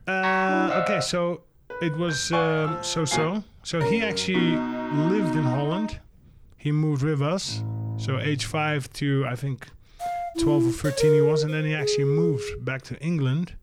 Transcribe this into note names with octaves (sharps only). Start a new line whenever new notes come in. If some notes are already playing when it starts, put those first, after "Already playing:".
A#5 C#6 G#6 A#6 B6
D4 E4
C5 D5 D#5 F5 F#5 E6
B4
G6
D5 F5 F#5 G#5 C#6
F3 E6
D1 A#2 F#3 F5 G#5 C7
F#2 A#4
B2 D#4
A1
F5
E4
C#5
A#4
C5
G#4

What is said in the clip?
Uh, okay, so it was um, so-so. So he actually lived in Holland. He moved with us. So age five to I think 12 or 13 he was, and then he actually moved back to England.